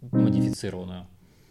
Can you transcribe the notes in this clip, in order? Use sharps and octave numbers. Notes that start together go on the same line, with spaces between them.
B2 G3 C4 D#4